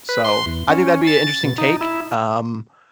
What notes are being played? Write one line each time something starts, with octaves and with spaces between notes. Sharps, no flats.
B4
C6
E2
C#4
A6
B2
D#4
E4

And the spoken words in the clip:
So I think that'd be an interesting take. Um,